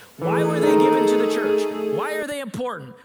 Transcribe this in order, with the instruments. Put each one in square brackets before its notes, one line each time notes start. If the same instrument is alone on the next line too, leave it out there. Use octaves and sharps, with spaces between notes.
[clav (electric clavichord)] E3 [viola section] A3 G#4 A4
[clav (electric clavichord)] D#4 A#4